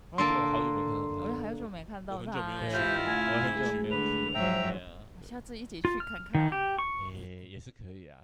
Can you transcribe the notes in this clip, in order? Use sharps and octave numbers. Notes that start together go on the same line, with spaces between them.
D3 A#3 A4 C6
E4 F4 G4 F6 G6
A3 G#5
G#3 A3 G#4
D3 B4 F7
G#2 F3 F#3 C5 E5 G5 A#5
F4
F6
D#3
G4
C#6